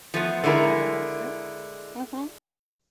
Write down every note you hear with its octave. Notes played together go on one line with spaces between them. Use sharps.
F3 A3 B3
D3 G#3 E4 G#4 A#4